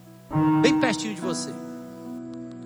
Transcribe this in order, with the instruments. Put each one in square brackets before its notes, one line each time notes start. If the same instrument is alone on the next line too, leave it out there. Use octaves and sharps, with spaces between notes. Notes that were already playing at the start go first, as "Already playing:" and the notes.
[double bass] D#3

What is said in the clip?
bem pertinho de você.